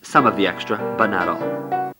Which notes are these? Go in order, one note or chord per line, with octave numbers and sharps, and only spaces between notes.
B2 G3 A#3 E4
B2 G3 A#3
E4
E4
C#3 E3 G3 A#3 D4
F#4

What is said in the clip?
some of the extra, but not all.